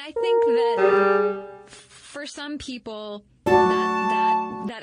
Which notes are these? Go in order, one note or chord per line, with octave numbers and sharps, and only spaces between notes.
A#4
G3 G#4
A3 F#4 D5 A5